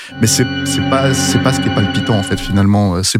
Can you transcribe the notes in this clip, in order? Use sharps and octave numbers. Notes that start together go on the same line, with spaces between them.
F#2 C#3 C4 G5 F#6